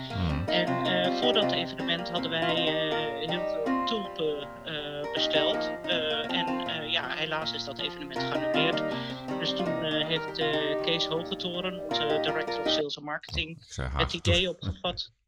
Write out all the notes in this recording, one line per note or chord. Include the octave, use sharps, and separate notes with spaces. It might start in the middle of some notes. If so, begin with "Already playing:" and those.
Already playing: C3
A#3
G3 C4
A#3 D#4
C3 C4 F4
A#3 D#4
G3 C4 F4
D#4 G4
D#4
C3 C4 F4
G3 C4
A#3
A#2 C4
F4
D#4
G3
C4 F4
D#4 G4
A#2 F4 A#4
G3 D#4 G4
A#2 C4 F4
G3
A#2
G3
A#4
A#2 D#4 G4
D#4 G4
F3 A#3 D#4
D#4
A#2 C4
A#3
A#3
F3 C4
C4 F4
A#2
F3
A#2
F3
C3 F4 A#4
D#4 G4
D#3 G3 C4 F4
A#3 D#4
C3 A#3
C4
D#3 G3 C4
C4
F4
C3 A#3 D#4
A#3 D#4
D#3 G3
A#4
G4
C3 F4
D#4 G4
D#3 G3
A#2
G3
A#2 F4 A#4
D#4 G4
G3 F4 A#4
F4 A#4
A#2 D#4 G4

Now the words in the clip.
Hmm. En eh, voor dat evenement hadden wij eh, heel veel tulpen besteld. En ja, helaas is dat evenement geannuleerd. Dus toen heeft Kees Hogetoren, onze Director of Sales and Marketing, het idee opgevat.